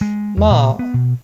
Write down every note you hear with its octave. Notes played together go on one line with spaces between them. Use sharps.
G#3
E2
A#2
B3
B2